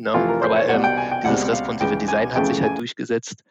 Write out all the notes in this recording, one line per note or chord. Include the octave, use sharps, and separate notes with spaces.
F2 C3 E3 A3 F4
A#4
C5
C#5
C2 B2 G3 F#5
G5
G#5
G5
C#2 B2 G3 C4 F#5
F5
C#2 C#3 E3 G5
G#5
F2 C#3 E3 A3 C#4 G5
G#5